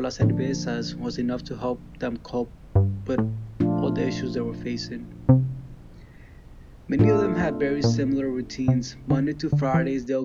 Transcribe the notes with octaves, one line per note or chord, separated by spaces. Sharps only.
A2 D3 F3 A#3 D4
G2
A2
A#2 F3 A3 D4 F4
C3
A2 A3 D4 F4 A4
A#2
C3
D3
D3
E3